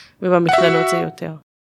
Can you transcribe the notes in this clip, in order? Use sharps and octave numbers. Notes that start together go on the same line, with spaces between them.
F#4 E5 F#5